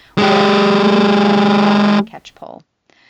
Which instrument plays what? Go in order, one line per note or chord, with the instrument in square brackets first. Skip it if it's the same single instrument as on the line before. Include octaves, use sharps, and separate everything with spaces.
[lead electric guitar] G#3 G4